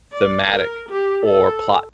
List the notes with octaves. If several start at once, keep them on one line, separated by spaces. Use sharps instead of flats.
D5
A#4
G4
A4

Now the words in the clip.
thematic or plot